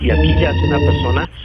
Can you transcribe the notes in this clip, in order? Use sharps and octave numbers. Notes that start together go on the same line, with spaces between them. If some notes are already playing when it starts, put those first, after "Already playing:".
Already playing: D2
D#3 A5
F2
A#5
F2
D3 A#5
F2
A#5
F2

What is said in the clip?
y aquí ya hace una persona